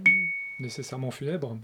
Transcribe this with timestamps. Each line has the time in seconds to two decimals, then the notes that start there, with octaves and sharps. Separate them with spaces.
0.06 C#7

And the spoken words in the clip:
nécessairement funèbre.